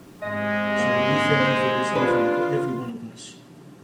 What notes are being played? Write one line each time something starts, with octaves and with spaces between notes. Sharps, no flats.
G#2 C3 G#3 D#5
A#3
C5
D4 F4 B4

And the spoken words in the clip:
So we thank you for this evening, for every one of us.